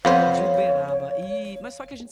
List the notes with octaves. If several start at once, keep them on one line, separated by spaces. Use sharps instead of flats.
F2 B3 C5 C#5 F5